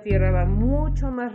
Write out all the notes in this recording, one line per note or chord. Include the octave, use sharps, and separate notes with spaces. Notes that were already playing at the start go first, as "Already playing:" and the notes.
F#1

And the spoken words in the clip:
Tierra va mucho más